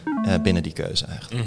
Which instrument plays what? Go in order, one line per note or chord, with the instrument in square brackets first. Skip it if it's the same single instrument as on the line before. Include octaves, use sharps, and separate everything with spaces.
[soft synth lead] D#4
C#4
A3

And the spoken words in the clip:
eh, binnen die keuze eigenlijk.